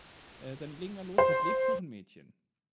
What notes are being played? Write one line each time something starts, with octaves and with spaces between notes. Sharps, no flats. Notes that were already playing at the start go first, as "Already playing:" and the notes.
C5